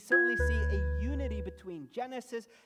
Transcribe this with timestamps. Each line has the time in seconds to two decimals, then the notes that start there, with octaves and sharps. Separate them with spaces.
0.12 F4 G#6
0.38 D2 B4